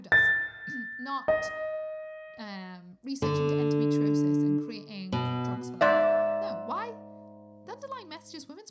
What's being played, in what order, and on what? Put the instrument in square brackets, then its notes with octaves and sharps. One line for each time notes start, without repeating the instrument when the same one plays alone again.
[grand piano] A6
D#5
[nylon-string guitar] D3
B2
[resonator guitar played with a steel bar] G#2 D5 E5